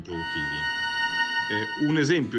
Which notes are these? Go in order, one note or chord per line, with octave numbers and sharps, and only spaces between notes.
A#5 F#6